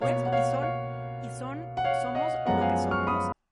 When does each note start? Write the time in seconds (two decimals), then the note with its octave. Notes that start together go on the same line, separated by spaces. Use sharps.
0.02 B2 A#3 C#5 F5
0.26 F#5
0.32 C#5 F5
0.63 C#5 F5
1.77 F#5
1.84 C#5 F5
2.15 D#5 F#5
2.45 F#2 F3 G#3 B3 F#5 A#5
2.61 F5 G#5
2.91 C#6 F6
3.07 B5 D#6